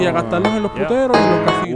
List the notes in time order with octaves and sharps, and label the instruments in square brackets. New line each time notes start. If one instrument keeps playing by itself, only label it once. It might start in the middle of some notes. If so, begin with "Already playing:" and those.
Already playing: [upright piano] A2 G#3 D#4
[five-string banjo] A4
[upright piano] G#1 G#2 E3 G#3 D#4 [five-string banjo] G#4
[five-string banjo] F#4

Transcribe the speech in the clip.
y a gastarlos en los Yeah. puteros y en los casinos.